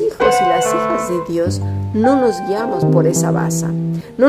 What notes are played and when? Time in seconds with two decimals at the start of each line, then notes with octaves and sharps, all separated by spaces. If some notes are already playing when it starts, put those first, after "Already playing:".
0.20 B4 C5 F#5
0.64 A3
1.46 G2
2.04 G5
2.82 D#3
3.16 E3